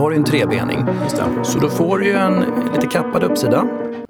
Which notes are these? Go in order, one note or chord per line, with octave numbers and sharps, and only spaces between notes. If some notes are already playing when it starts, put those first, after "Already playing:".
Already playing: A#2
D3
B2
A#2
B2
F#3
D4
D4
B3
A#3
B3
G#3
G#3
A#3
B3
D4
B3
A#3
B3
D4
B3
A#3
G#3
D4
D4
A#3
A#3